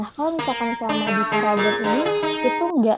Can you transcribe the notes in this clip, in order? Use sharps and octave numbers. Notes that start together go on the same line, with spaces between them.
A#3
D4
A3
G#3
A#2
G2
G#4
D#4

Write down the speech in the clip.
Nah, kalau misalkan selama di Paragon ini itu nggak